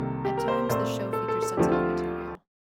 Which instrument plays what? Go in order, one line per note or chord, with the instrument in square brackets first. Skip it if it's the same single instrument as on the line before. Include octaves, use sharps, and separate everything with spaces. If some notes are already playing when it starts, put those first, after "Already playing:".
Already playing: [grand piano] C2 C3 D#3 A#3 A4
G4
A#4
C5
A#2 A3 C4 C5
A4
A4
A4
D2 D3 F3 A3 C4 G4
F4